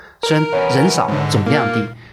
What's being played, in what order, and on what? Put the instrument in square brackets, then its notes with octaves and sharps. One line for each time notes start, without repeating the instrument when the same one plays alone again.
[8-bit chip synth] A#4
[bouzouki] E3 B3 C#4
[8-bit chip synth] G#2 D3
[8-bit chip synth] A#3 [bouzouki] F4